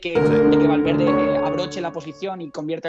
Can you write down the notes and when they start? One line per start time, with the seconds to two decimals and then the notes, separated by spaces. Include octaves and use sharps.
0.15 D2 A#4
0.38 D3
0.61 D3
0.85 D2
1.07 D3 C#5